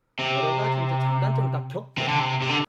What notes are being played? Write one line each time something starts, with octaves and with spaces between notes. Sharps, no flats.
C3
C3
D3
C3
C3
D3